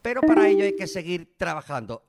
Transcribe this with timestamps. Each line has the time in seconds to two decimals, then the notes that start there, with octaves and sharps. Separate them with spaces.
0.23 D#4
0.30 E4
0.36 G4